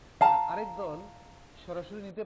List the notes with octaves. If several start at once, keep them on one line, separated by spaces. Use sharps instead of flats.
F5 A5 A#5